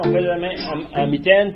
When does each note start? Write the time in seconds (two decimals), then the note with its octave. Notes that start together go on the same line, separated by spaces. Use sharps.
0.03 D3 A3 F4 A4
0.95 D3 F3 A3